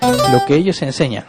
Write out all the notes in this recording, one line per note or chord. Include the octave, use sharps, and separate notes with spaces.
B3
B4
C#5
D5
G4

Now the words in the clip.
Lo que ellos enseñan,